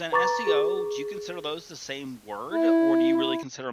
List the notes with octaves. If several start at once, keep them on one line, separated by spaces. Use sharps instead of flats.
B4 A#5 C#6 D6 A6
G#4
E4